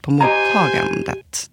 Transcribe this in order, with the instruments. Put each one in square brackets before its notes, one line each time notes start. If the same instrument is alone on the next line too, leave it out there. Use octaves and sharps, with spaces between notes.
[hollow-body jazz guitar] G4 D#5 A#5 [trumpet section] C5 G#5